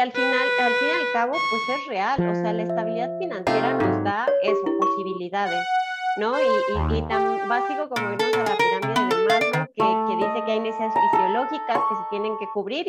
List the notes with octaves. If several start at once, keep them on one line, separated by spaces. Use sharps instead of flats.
B4
C#6
F3
E5
C3 A3 D#4 F4 A4 F5 G5
G#2 F#3
C#5
G4
E4
C#6
F#5
C5
D#2
G4
A#2
A4
A#2
G#4
A#4
C3
B3
A4
F5
D5
D#3
A3
D#5
A#5
A4
C#6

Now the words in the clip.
al final, al fin y al cabo, pues es real, o sea, la estabilidad financiera nos da eso, posibilidades. ¿No? Y, tan básico como irnos a la pirámide de Maslow, que, dice que hay necesidades fisiológicas que se tienen que cubrir